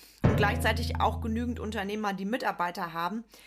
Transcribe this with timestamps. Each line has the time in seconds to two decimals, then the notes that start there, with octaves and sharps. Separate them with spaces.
0.24 E2 C#3 B3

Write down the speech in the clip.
und gleichzeitig auch genügend Unternehmer, die Mitarbeiter haben,